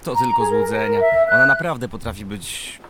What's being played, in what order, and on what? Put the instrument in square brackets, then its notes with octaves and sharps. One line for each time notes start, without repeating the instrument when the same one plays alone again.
[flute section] A#5
G#4
A#4
A#4
E5
F#6